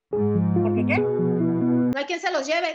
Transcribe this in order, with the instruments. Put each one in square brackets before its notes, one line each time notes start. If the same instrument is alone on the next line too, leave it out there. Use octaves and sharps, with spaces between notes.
[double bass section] G#2 [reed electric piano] G#4
[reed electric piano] F3
F4
B3
[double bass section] B2 [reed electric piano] G#4
[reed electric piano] F3
E4
B3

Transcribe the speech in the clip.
¿por qué? No hay quien se los lleve.